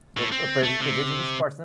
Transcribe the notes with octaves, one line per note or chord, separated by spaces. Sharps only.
A2
C4
A3
C3